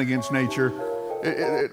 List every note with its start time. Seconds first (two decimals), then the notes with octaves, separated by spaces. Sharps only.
0.15 C#5 E5 G#5 C#6
0.47 D#4 G4 B4 E5 A5
0.78 F4 A#4 C#5 F5 A5
1.10 A4 C5 D#5 G5
1.40 A#4 D#5 F#5 A#5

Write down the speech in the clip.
against nature. It,